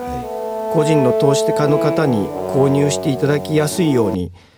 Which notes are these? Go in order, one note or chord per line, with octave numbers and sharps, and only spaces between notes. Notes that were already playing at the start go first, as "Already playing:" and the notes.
Already playing: B3
A3
E3
D3
F#2
F#2
A2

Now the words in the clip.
はい、個人の投資家の方に購入していただきやすいように、